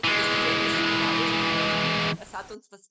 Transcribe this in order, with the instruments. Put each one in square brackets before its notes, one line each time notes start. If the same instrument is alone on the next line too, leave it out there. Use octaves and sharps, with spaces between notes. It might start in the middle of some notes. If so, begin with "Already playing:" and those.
[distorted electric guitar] E3 G#3